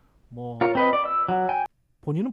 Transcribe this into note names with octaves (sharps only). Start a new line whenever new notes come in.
F4 A#4 C#5
C4 B4 D#5
D5
E6
F#3
G5 G#5